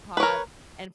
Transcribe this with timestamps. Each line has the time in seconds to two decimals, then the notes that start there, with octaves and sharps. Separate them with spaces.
0.17 B4
0.20 C#5
0.23 A#4